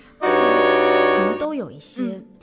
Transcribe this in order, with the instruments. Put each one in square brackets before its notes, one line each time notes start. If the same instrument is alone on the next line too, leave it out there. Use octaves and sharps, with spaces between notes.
[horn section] G2 D#4 F#4 C#5 D5